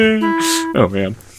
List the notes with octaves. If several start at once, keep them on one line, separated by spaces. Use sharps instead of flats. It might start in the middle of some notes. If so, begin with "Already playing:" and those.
E4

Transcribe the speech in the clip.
oh man.